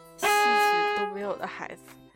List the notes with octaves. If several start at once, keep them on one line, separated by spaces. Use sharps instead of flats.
G#4